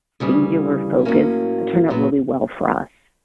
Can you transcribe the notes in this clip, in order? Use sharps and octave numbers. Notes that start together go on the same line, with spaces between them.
D2 C#3 E3 G3
A2 F#3 A#3 C#4
A#2 F#3 B3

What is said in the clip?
singular focus turned out really well for us